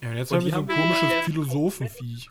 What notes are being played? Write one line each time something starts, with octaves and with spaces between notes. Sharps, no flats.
E4